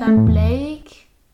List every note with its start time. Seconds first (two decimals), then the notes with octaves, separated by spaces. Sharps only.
0.07 A3
0.17 A2
0.27 E2